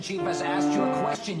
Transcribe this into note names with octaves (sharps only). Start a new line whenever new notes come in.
D3 F4
D4
C4